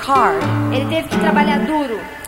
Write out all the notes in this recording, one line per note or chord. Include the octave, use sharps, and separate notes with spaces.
G4
A2 D4
F#3 G#3 A3